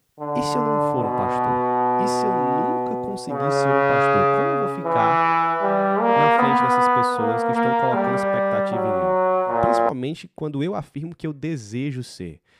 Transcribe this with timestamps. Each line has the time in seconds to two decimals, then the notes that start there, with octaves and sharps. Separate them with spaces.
0.19 D3
0.96 B2
3.29 C#3
4.84 E3
5.62 G3
6.00 A#3
6.38 B3
7.17 A#3
7.56 A#3
7.94 G3
8.71 F#3
9.49 A#2